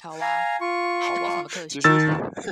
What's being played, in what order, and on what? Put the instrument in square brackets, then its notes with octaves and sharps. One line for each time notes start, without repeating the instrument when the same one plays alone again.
[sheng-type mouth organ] F5 G#5 A#5
F4 C#6
[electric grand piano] D#3 E6 A6 [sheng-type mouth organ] A5